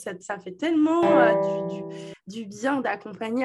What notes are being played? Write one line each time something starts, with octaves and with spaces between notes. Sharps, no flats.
E3 G3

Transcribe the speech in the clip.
Ça, ça fait tellement du, du, du, bien d'accompagner.